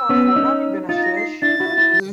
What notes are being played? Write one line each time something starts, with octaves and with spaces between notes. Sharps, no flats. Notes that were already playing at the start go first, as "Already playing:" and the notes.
Already playing: E6
B3 C#4
C#4 D#4
D#4 F4 A6
A#6
C7
D4 E4 A6
E4 F#4
F4
E4 F#4